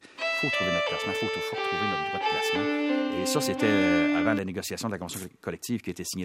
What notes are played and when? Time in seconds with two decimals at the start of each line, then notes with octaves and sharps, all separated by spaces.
0.19 E5
0.53 D5
0.86 A4
1.54 G4
2.22 A4
2.56 D4
2.89 C4
3.57 D4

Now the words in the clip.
Il faut trouver notre placement, il faut, faut retrouver notre droit de placement. Et ça, c'était euh, avant la négociation de la convention collective qui a été signée